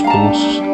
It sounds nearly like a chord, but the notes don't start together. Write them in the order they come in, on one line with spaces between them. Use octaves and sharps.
F5 A#5 A5